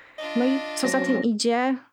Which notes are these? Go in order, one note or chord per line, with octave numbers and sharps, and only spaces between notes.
D4 F4 D#5
F#3 C4 C#4 A#6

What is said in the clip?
No i co za tym idzie,